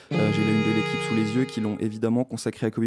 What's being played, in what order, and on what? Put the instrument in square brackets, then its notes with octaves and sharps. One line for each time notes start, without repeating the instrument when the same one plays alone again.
[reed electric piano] D3 F3 [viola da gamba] G#4 A#4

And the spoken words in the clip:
Euh, J'ai la une de l'équipe sous les yeux qui l'ont évidemment consacré à Kobe